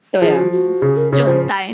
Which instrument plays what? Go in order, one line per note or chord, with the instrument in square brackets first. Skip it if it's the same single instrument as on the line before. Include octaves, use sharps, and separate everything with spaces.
[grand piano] F3 [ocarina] G#4
[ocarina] F#4
F#4
[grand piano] C#3 [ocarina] G#4
[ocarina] A#4
[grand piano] C#3 [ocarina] C#5
[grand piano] F3 [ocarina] C5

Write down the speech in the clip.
对啊，嗯，就很呆。